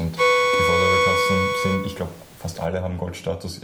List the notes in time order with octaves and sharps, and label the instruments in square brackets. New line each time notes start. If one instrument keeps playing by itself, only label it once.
[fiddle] B4 C#6